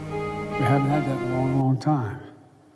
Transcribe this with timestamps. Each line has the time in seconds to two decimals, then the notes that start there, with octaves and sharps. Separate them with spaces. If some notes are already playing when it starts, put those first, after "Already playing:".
Already playing: G2 D#3 G#3
0.10 G#4
0.50 G#4
0.90 F4
1.30 F2 D#3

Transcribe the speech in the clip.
We haven't had that in a long, long time